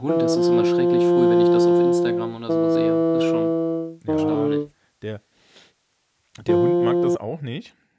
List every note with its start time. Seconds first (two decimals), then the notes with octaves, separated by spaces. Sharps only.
0.08 E3
0.35 F3
0.63 F3
2.49 E3
4.08 D#3
4.36 D3
6.49 F3